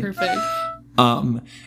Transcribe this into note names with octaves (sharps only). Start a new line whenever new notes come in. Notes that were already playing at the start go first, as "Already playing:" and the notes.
F5
F#5
E5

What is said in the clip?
Perfect. Um,